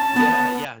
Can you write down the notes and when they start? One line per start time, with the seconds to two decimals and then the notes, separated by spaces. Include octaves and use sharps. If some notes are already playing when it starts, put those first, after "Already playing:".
Already playing: C#4 A5
0.16 B3